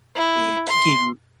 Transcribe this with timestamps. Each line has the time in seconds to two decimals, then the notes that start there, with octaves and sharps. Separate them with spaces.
0.15 E4
0.69 C6